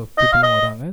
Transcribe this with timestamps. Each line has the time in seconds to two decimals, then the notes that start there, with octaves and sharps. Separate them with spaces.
0.18 D#5
0.32 F5
0.43 D#5